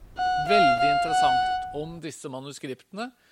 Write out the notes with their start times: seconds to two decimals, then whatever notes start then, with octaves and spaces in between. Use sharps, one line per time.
0.18 F#5
0.49 F5
0.80 F5
1.11 F#5